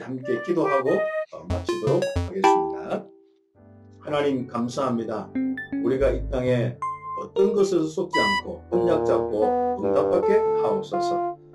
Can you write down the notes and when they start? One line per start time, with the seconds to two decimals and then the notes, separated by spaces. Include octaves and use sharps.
0.22 D5
0.61 G4
0.85 D#5
1.50 F2
1.69 F4
1.87 C#3
2.02 C#5
2.16 F2
2.44 E4 G4 G5 A5 B5
5.35 C4
5.57 A6
5.72 C#4
6.00 G#1
6.47 B2
6.82 C6
7.36 A#4
7.60 G4
8.14 B5
8.72 A#2
9.42 B3
9.83 G2
10.23 A4
10.94 F4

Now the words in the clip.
함께 기도하고 어, 마치도록 하겠습니다. 하나님 감사합니다. 우리가 이 땅에 어떤 것에서 속지 않고 언약 잡고 응답받게 하옵소서.